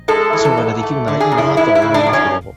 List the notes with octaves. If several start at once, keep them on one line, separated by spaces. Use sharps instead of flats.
G#3 A4
E3
A4
G#2
A3
D3
G#4
F#2
E4
G#3 E4
E4
C#3
D4
F#2
C#4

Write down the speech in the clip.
商売ができるならいいなと思いますけど、